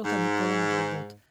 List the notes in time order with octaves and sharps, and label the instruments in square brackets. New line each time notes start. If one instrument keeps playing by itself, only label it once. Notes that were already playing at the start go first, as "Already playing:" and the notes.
[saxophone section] G#2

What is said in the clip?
אותה מכל המדרגות.